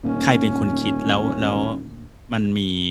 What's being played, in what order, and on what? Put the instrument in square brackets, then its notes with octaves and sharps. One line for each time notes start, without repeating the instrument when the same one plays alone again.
[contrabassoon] D#1 [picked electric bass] D2 A#2 A#3 [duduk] C#4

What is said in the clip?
ใครเป็นคนคิดแล้วแล้วมันมี